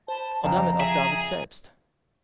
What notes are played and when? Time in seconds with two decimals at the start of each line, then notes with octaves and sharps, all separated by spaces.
0.08 C5 A5 B5
0.44 F2 C#3 F3 A#5
0.80 G#4 E5